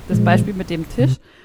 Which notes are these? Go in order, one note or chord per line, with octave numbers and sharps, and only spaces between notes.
A#2 F3 G#3
C3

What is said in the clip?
das Beispiel mit dem Tisch,